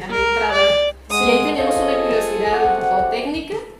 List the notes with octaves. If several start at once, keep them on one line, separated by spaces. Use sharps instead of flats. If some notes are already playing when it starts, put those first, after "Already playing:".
A#4
D5
G#3 F#5 D#6
F3 G#4 A4 D#5
C3 F#4 D5 F#5